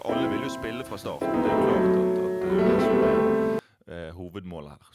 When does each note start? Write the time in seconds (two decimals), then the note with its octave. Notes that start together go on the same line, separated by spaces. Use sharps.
0.08 C4 E4
1.21 C4 E4
1.34 B3 D#4
1.46 A3 C4
1.58 G3 B3
1.70 F#3 A3
2.41 F#3
2.50 G3
2.58 A3
2.66 G3 B3
2.78 A3 C4
2.91 G3 B3
3.02 A3 C4